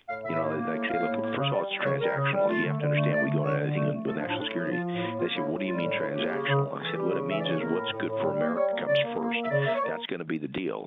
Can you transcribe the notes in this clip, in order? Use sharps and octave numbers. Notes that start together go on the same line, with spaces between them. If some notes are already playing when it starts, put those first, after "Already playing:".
A2 F5
A2 E5
A#3
A#3
A2
A#3 F5
A2
A#3
C#3
G3 D5
G3
D5
C#3 C#5
G3 A#4
C#3
G3
A3 F4
D3
D3
A3
A3 D5
D3
D3 C#5
D3
A3
A3
F3 A4
D4
A2
D4
A2 D4
F3 E4
F3 F4
A2
A#3 F4
A#3 F4
A2 E4
A2
G3 F4
A2
A2 E4
A#3 G4
C#3
C#3
C#3
E3
A4
G3 G4
C#3
E3 E5
C#3 D5
C#5
A#3 A#4
A2
A2
A2
G3
A#3
G3 C#5
A#3
C#3 D5
A#3
A#3
A#3
E5
C#3 D5
D5
A#3 E5
C#5
A#3 D5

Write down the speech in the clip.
you know, like say, look, first of all, it's transactional. You have to understand we go into anything with national security. And I said, what do you mean transactional? I said, what it means is what's good for America comes first. That's going to be the deal.